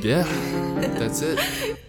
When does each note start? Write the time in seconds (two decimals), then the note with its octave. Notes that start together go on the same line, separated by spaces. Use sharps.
0.19 D#3
0.30 C#3 F3
0.53 C#3 F3
0.76 D#3 G3